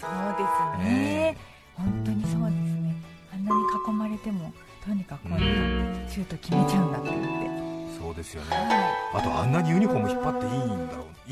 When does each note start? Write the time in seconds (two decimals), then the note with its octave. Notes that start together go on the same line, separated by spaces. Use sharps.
0.03 E4 G#4 A#4 B4
1.87 A2
2.24 E3
3.50 F#4 D6
5.39 B1 F#3 A#3
6.52 D3 G3 B3 C#4
7.05 E3 F#4 B4 A5
7.23 A5
8.52 F#3 G#5
8.70 A4 B4 G5
9.19 B3 G#5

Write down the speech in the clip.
そうですね、え。本当にそうですねあんなに囲まれてもとにかくえこうにかうん。シュート決めちゃうんだと思って、そうですよね。はい。あとあんなにユニフォーム引っ張っていいんだろう。